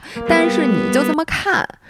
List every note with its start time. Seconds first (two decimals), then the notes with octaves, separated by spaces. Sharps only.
0.16 A#3
0.26 G3 B3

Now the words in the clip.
但是你就这么看，